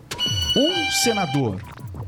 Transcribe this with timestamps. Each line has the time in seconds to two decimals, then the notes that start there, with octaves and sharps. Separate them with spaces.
0.19 F#6
0.71 G5